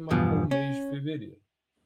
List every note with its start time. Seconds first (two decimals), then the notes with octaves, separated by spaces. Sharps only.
0.11 E2 G2 B2 F3
0.51 C#4